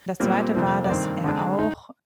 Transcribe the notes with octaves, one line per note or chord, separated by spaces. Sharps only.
A#2 G3 A#3 C4 A#4
F2 C3 F3 C4
D5
G2 D#3 A#3 C4 C5
D3 G#3 D4
D#4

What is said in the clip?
Das zweite war, dass er auch